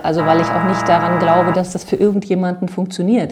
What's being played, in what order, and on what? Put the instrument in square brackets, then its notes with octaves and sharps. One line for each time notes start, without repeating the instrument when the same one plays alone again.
[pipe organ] A#2 G#3 E4 A#5